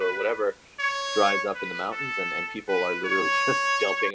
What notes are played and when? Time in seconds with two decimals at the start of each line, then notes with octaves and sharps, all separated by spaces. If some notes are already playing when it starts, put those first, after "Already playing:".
Already playing: B4
0.79 C#5
1.55 B4
1.92 A4
2.69 B4
3.06 C#5